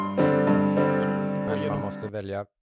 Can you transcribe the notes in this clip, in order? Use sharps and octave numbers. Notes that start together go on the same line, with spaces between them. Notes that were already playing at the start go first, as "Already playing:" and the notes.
Already playing: G2 C6
D3 G3 C4
G2
D3 G3 C4